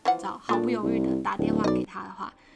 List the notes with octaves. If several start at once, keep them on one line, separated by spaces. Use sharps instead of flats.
E3 F3 F#5
A#2 A3 D4
C2
D1
B1 D5 D#5